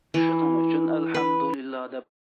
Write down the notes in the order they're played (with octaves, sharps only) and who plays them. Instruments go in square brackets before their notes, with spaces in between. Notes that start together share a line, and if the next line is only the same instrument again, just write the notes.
[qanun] E3
B4